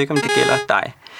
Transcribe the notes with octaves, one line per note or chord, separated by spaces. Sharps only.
G#4
A#3
G#4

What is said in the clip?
ikke, om det gælder dig.